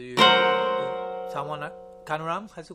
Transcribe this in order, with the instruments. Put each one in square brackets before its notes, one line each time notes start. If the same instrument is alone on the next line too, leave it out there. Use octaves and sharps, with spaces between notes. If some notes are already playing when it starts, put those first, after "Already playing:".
[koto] F#3 A#4 C5 F#5